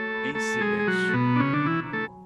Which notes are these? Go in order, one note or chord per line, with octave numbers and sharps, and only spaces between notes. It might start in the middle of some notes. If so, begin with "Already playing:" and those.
Already playing: A3 A4
A3 A4
G#3 G#4
G#4
F#3 F#4
A3
B2 B3
D4
C#3 C#4
D3 D4
E3 E4
A3 A4